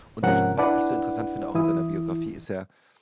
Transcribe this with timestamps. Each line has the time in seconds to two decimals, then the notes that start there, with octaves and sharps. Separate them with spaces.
0.22 G#2 C3 F3 C#4 A#4 F#5
0.58 D4 E4 B4 D5 F#5
1.55 E3 E4 D#6